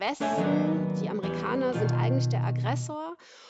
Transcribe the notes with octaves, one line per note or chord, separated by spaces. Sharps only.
A3 D4 A4 C#5 E5 G#5
D#3 F#3 A#3 B3 D4
E2 E3 G3 B3
B2 D#3 F4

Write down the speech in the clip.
Westen, die Amerikaner sind eigentlich der Aggressor